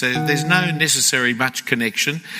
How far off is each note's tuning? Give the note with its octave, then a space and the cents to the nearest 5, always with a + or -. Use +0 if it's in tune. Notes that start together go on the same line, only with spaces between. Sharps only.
D#3 +0 F#5 +0